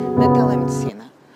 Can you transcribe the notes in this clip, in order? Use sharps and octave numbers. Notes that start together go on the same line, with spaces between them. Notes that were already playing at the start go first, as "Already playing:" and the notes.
Already playing: F#3 B3 G#4
C#3 B3